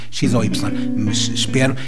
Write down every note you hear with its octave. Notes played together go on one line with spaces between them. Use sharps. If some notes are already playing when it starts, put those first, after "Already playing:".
B2 F3 G3
F#3 G#3
C4 D4
B3 C#4
A2 A#3 C4
A3 B3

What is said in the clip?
X ou Y, mas espero